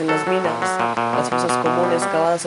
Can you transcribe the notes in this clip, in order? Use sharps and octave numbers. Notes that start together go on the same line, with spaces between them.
F#3 A4
F#3
A#2
F#3
A#2
A#2
B2
B2
B2
B2
G3
G3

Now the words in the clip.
en las minas, las fosas comunes cavadas